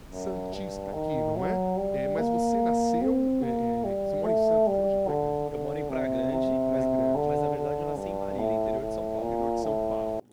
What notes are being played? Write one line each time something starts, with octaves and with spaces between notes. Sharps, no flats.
F#2
G2
D#3
F#3
G3
A#3
C4
A#3
G3
A3
G3
D3
D3
C3
C3
D3
D3
G2
A2
A2
A#2
A2